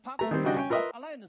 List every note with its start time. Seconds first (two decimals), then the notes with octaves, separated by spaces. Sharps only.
0.19 A3 A#5
0.31 D#3 G3 C4
0.44 C#3 G3 D4 F#4 D#5 G5
0.56 C#4 C#5 G5
0.70 F4 A#4 B4 D#5 E5